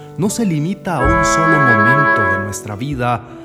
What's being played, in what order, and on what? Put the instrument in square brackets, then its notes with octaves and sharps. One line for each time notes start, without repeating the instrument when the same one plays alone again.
[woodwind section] G#3 E4 C#5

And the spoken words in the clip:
no se limita a un solo momento de nuestra vida,